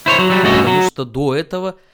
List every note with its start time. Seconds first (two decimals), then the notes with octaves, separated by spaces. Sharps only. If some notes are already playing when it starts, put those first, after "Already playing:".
0.06 E4 C5 C#5
0.18 F#3
0.30 F#3 G3
0.44 G2 A3 C#4 F#4 D#5
0.67 F#3